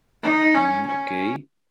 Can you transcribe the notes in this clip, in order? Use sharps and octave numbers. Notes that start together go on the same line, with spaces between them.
D#4
C#4
C#4